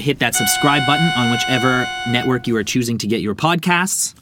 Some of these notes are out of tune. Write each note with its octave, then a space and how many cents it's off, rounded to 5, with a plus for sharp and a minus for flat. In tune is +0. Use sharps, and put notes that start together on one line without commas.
F4 +0 F#5 +0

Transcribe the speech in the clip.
hit that subscribe button on whichever network you are choosing to get your podcasts.